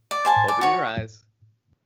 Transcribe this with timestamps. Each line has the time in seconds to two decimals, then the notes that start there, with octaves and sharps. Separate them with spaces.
0.11 D5
0.25 C5 G#5 A5
0.48 D5
0.61 F#4 C#5